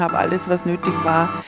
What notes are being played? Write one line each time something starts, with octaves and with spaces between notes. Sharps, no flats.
G2 E3 E6
G2 E3 D6
E6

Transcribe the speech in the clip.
habe alles, was nötig war,